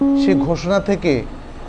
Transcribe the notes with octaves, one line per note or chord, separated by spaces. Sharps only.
C#4